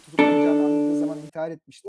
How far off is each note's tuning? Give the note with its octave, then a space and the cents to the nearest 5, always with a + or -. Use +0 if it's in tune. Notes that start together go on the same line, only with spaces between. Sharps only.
D4 +0 A4 +0